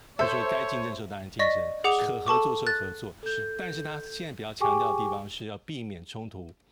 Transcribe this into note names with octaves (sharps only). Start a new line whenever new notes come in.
A4 C5 C#5 E5
D5 D#5 C#6 A#6 B6
G#4 F#5 D6 F7
A4 A5 C#6 D6
F#6 A6
A4 G6
G4 G#4 G5 G#5 C#6 D6